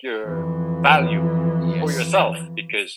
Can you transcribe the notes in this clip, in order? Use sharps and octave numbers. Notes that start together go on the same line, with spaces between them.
F2 E3